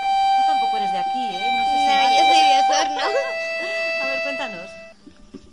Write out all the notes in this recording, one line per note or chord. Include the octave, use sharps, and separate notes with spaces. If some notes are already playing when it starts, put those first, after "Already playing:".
Already playing: G5
G5
E5